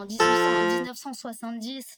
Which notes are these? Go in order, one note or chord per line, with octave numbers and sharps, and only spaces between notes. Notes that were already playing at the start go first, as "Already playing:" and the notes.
F3 A4